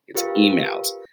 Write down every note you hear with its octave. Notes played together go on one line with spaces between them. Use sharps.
F4 G4 A#4 B4 F5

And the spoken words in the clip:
It's emails.